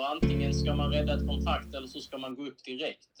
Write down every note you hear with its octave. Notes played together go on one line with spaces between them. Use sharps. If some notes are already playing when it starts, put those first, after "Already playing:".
C#2 C#3 F3 A3